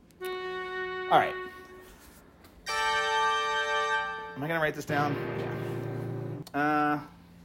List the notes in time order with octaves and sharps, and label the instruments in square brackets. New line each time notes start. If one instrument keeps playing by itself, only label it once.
[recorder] F#4
[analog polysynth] A4 D5 G5 G6 A#6
[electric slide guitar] A#2 D3 D#3 F4 G4